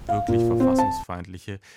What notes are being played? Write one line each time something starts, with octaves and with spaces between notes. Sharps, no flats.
F5
A#2
C4
A5